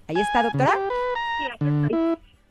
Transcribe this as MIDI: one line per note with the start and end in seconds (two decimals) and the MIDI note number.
0.16 0.51 80
0.54 0.65 49
0.68 0.89 67
0.90 1.14 71
1.15 1.47 82
1.61 1.88 50
1.93 2.14 64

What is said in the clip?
Ahí está, doctora. Sí, aquí estoy.